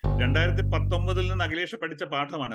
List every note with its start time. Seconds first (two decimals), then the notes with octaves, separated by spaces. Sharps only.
0.04 G1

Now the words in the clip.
രണ്ടായിരത്തി പത്തൊമ്പതിൽ നിന്ന് അഖിലേഷ് പഠിച്ച പാഠമാണ്.